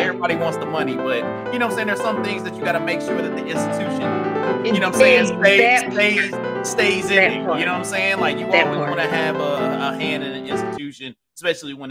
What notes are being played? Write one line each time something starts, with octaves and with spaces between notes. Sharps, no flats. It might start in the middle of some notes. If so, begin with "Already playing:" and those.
Already playing: B2 G3 A4
A2 E3 G3 E5
C5
A4
G4
C3 G3 E4
E4
C5
D5
A2 G3 C5
B4
B2 G3 B4
B4
C5
B4
A2 F#3 A3
D3 A3 A4
E4
D4
C3 F#3 A3 D4
C4
A2 E3 A3 D4
D4
C4
A2 E3 G3 D4
F#4
G4
A4
C5
B2 G3 B4
C5
A2 F#3 A3 C5
B4
C3 G3
B2 G3
B2 F#3 A3 C5
B4
G4
F#4
A2 F#3 A3 F#4
G4
C3 E3 A3 A4
B4
A2 G3 E5
E5
B2 F#3 A3 E5
E5
D3 G3 D5
C5
A4
C3 E3 G3 B4
C5
C3 E3 A3 E5
C3 G3
A2 F#3 A3 G4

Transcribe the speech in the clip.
everybody wants the money, but you know what I'm saying? There's some things that you got to make sure that the institution, you know what I'm saying, stays stays, stays in part. You know what I'm saying? Like you That always want to have a, a hand in an institution, especially when